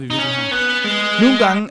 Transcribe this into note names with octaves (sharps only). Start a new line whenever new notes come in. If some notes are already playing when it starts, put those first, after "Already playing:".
D#4
C#4
B3
G#3